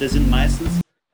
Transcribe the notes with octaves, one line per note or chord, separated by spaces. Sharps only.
F#1
F3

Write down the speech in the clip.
das sind meistens